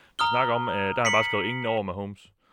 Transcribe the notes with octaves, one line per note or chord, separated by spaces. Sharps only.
A#5 D#6 F6 G7
B6 C#7 F#7